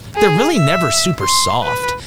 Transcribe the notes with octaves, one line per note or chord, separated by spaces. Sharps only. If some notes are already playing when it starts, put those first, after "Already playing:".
G#4
E5
C6
B4